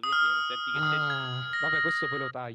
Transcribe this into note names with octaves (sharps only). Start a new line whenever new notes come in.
D#6
F6
D#6
G#6
A#6